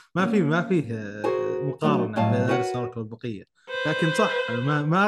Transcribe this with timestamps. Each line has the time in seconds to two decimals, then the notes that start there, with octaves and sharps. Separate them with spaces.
0.19 A#3 C#4
1.24 F#4 G#4 A#4 C5 G#5
1.83 F#3 A3 D4 D#4 F#4
2.16 A2 F#3 G3 D#5 F5 A5
2.48 F#4 A#4 B4 C#5 F5 F#5
3.69 B4 C5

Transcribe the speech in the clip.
ما في ما فيه آه، مقارنة بين سوركن والبقية. لكن صح ما ما